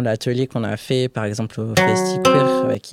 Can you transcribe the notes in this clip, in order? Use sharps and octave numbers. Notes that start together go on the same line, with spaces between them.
F#3
C4